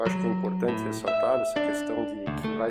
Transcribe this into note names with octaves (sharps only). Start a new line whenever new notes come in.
F#3
A2
E5
D4
D2
A3